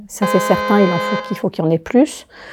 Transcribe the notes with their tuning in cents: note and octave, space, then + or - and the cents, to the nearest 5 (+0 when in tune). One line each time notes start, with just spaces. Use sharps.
G#3 +0 C5 -20